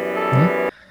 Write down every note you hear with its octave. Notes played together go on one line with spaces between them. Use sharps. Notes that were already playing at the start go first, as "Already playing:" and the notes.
Already playing: F#2 E3 G3 B3
A4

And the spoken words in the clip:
ya